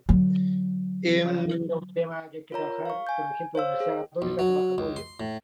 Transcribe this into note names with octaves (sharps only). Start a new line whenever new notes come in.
D3 F#3
F4 A#4 C#5 A#5
F5 C#6
G#5 G6
C5 C#5 F5 E6
G#4
B1
F#3
C#2
C6
A2